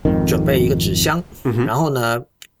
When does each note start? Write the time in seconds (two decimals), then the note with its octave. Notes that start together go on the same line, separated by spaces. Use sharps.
0.05 G#1 F2 D#3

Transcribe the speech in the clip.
准备一个纸箱，嗯然后呢，